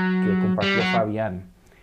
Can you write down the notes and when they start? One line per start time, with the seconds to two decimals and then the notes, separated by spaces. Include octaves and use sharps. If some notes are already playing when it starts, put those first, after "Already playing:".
Already playing: F#3
0.62 G3
0.80 F#3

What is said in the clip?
compartió Fabián.